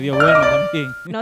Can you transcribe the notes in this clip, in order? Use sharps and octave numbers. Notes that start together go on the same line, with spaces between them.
D5
F6
D#5
D6
D5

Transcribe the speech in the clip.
dio bueno también. no